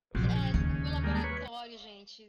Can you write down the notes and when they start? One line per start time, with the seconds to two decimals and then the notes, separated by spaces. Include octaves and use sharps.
0.15 A#1 F2 C3 F#3
0.36 C#3
0.54 D#2
1.04 G3 G#3 A#3
1.24 B4 C#5